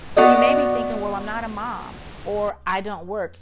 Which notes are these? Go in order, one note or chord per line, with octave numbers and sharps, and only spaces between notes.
B3 F#4 D5 D#5